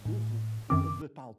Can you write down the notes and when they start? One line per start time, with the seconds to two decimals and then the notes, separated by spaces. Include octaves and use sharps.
0.05 A2
0.70 F#2 D#3 C4 D6